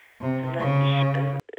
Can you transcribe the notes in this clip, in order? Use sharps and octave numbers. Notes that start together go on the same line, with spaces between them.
C3
C#3